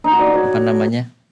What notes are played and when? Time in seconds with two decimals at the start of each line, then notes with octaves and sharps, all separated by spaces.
0.04 D#4
0.12 F#4
0.19 D5
0.26 F#4
0.34 C#5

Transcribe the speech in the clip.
apa namanya